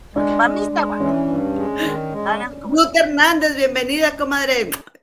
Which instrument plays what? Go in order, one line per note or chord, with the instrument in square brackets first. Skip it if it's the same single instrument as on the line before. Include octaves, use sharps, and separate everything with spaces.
[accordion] G#3 [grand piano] D4
[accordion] G#3
G#3
[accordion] E3 [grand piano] C#4
[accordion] G2
G#3
D#3
G#3